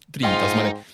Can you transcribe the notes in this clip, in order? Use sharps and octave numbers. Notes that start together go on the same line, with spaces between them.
G#2 D#4 F4 D#5 G5 C6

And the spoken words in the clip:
rein. Also meine,